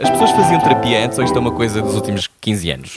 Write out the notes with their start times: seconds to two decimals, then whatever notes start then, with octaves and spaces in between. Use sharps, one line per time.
0.04 C3 E3 B3 E5 G5
0.20 F#5 A5
0.34 A5
0.42 G5
0.50 F#5 A5
0.63 A2 E3 A3 C4 F#5 A5
1.22 E2 D#3 G3 B3 G5 B5
1.80 A2 G3 C4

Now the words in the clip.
As pessoas faziam terapia antes ou isto é uma coisa dos últimos 15 anos?